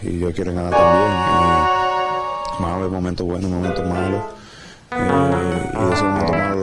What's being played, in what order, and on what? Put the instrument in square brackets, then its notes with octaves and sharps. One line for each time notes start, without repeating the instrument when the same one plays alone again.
[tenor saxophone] F#4 [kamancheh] C#5 A#5 [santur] D5 G#5
[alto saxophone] G#3 [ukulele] G4 B4 F5
[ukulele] E4 A4 C5 [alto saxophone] F4
[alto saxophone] G#3
[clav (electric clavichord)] B3
C#3
F#3
F#5
A2
D4
E2
E4